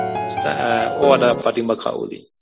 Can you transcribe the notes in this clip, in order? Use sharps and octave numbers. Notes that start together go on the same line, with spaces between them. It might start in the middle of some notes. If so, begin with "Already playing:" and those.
Already playing: A2 F#3 A3 F5 F#5
G#5
G5
F#5
F#5
F5
C#3 F3 G#3 B3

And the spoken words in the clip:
uh, Ovada Patimakha only.